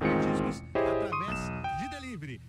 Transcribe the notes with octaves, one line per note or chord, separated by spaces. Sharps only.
A1 D#3 G#3 C4 F4 C#7
E4 G4 G#4 C5 C#5 D#5
C6 C#6 D#6 D#7
B1 E7
G5